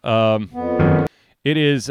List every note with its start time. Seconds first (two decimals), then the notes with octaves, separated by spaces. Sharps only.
0.54 F2 B3
0.79 F#2 D#3